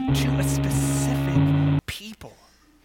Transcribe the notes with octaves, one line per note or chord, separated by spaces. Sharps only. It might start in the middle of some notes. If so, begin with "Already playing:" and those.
Already playing: C4
C#2 C#3
C#2 C#3
F#2 D3 C#4